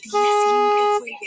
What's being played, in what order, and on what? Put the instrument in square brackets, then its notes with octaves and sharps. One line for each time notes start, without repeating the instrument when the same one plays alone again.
[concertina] G#4